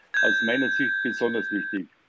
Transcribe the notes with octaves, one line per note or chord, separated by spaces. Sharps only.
G6 G#6